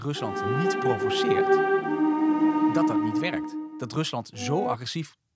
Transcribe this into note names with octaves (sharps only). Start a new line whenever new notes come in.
G4
G4
D#4
B3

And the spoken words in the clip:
Rusland niet provoceert, dat dat niet werkt. Dat Rusland zo agressief